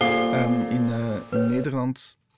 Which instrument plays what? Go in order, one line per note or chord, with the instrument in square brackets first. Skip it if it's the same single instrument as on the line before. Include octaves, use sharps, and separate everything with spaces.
[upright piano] A#2 C7 G7 [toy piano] A4 C5 F5
[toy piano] B4 C#5